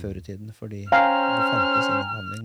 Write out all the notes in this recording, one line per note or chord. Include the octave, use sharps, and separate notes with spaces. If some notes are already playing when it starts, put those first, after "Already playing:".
C#4 C5 F5 G5 G#5 A#5 F6